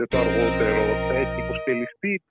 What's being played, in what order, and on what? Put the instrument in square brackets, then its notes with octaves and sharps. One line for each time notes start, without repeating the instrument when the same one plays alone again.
[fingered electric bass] B1 F3 C#4 [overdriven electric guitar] C4 [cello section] A#4 [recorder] D#5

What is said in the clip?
το αργότερο θα έχει υποστελιστεί